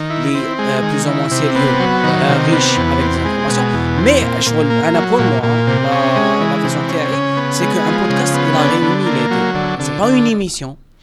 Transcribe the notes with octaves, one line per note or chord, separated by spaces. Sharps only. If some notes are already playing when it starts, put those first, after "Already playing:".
Already playing: D#3
E4
C4
G#3
D#3
E4
C3
B3
F#3
D#3
C3
B3
E2
C4
G#3
B2
E2
C4
A#2
A#2
A#3
F#3
A#2
A#2
C3
C#4
G#3
E3
C3
C#4
C#3
B3
G#3
F3
C#3
B3
D3
D3
A#3
F#3
D3
D3
D3